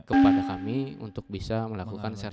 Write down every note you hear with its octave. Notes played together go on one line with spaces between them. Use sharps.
C#4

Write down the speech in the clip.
kepada kami untuk bisa melakukan Mengaudit.